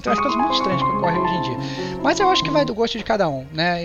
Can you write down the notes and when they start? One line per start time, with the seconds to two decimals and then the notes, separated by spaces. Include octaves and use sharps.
0.07 G#3 D#6
0.18 C#6
0.28 E4 C6
0.39 G#5
0.50 C4 C6
0.61 C#6
0.71 C#3 C#6
0.82 C6
0.93 G#3
1.04 A5
1.14 E4 C6
1.25 A5
1.36 C4
1.57 C#3
1.78 F#3
1.99 E4
2.20 C4 C6
2.42 D#3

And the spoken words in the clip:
Tem umas coisas muito estranhas que ocorrem hoje em dia. Mas eu acho que vai do gosto de cada um, né?